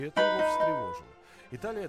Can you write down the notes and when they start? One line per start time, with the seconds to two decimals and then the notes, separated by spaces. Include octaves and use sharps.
0.16 D#4 B4 B5
0.39 D#4
0.60 D#4